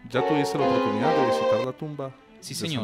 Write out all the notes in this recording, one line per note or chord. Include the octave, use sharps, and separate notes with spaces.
C#4 F#4 A4 A#4
C4 F4 G#4 B4
A#3 D#4 G4 C5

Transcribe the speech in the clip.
¿Ya tuviste la oportunidad de visitar la tumba Sí, de señor.